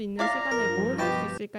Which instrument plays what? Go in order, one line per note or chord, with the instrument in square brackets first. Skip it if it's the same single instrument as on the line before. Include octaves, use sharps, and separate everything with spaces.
[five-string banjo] E4 D5 F5 [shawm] A#5
[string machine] G2 F3 [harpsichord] A#4
[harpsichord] B2 G5 A5 [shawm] G4